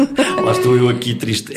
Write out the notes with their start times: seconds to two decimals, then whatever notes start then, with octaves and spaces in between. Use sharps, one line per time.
0.22 F#4